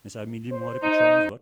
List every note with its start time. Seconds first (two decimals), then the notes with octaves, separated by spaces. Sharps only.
0.52 C5
0.81 D#4